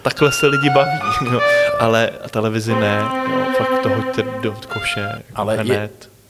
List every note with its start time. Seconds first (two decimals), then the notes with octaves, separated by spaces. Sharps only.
0.18 F6
0.65 F#5
1.03 D#6
1.38 D5
2.70 C4
4.69 F5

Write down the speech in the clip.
takhle se lidi baví, jo. ale televizi ne, jo. fakt to hoďte do koše jako ale hned.